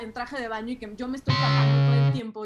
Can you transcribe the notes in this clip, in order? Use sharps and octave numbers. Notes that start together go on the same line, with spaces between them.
C#3 C6